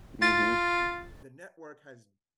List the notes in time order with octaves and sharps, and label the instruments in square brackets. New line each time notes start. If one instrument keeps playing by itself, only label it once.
[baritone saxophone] F4 [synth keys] A6